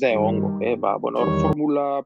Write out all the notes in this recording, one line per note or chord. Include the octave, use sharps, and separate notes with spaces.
G2 D#3 G3
E2 D#3 G3 C#5